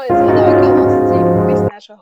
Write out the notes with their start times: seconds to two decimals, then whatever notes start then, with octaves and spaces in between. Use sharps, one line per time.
0.09 G#2 C#4 F4
0.28 D#4 F#4
0.35 G#2
0.47 C#4 F4
0.60 G#2
0.66 D#4
0.85 G#2
1.10 F3
1.35 G#2